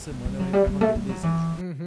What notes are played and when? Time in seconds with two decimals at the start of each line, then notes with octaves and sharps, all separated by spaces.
0.11 G3
0.25 G3
0.39 F#3
0.53 G3
0.67 G3
0.81 A3
0.95 G3
1.09 F#3
1.23 E3